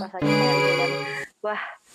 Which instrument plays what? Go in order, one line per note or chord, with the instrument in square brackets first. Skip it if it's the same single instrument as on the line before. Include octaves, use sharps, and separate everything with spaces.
[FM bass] D3 [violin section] C#4 G#4 D7 [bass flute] B4